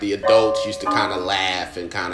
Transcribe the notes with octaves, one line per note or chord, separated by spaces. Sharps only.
C#5 D5 E5 F#5 C6 D6
D4 A4 C5 D#5 G#5 C6